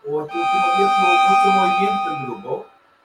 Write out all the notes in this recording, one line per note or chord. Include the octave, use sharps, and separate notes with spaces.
G5 D#6